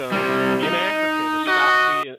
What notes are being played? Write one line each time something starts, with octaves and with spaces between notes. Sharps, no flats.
C3 G3
D#4
F#4 D#5